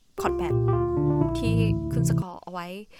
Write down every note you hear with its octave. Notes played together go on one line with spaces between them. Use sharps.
G4
C2 F4
A#2 G4
G4
D2 F4
D3 D4
D4
A#1 E4
A2 E3
D2
C3 E3